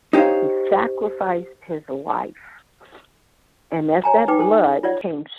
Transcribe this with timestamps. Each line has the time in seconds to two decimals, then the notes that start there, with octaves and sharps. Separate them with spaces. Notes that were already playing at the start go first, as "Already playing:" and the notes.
0.13 D#4 G4 C5 C#5 F5
4.04 C#5 G#5 A#5
4.28 D#4 B4 G5 D6
4.39 A4 C5 G#5
4.83 F4 C#5 D5 F#5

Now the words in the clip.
He sacrificed his life. And as that blood came